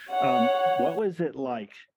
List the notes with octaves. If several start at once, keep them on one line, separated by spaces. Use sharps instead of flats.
C#5 F#5